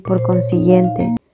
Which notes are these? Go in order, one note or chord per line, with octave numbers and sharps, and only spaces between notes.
A#2
C5
C#5
D#4
F5
F5
A#3